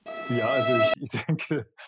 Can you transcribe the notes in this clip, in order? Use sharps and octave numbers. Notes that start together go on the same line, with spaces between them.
E5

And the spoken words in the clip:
Ja, also ich, ich denke,